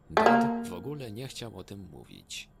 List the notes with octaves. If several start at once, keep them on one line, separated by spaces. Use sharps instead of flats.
A3
A#3